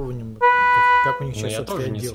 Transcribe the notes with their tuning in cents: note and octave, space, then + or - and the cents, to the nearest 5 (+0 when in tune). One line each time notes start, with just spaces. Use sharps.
B4 -5